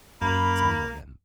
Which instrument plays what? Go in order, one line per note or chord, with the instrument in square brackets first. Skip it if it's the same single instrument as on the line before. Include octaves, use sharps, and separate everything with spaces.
[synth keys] F#2 [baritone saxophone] A#3 [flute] B5